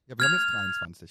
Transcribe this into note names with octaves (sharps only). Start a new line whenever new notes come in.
F6 G#6 F7